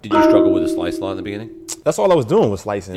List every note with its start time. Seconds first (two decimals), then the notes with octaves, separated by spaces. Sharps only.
0.11 D#4 E4 F#4 D#5 A#5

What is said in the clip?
Did you struggle with the slice law in the beginning? That's all I was doing was slicing.